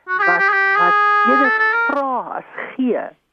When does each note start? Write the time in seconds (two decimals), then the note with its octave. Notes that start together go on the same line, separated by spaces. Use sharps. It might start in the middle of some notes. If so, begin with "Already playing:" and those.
0.08 F#4
0.19 G#4
0.23 G4
0.38 G4
0.49 G#4
0.53 G4
0.76 G#4
1.44 A4
1.59 A4
1.73 A#4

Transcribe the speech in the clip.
wat wat eerder vra as gee,